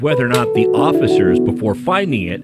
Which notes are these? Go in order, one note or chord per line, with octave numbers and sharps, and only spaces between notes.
B4
A4
F#4
D4
E4
F#4
B3
D4